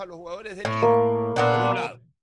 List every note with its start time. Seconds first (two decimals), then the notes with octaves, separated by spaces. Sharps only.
0.65 A2
0.82 A#3
1.36 A#2 B3 D4